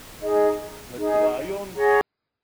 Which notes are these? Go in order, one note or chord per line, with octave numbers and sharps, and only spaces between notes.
D#4 G#4 D#5
D#4 G#4 D#5
G#4 C#5 F#5 A#5